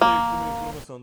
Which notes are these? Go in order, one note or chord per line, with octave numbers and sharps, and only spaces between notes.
A#3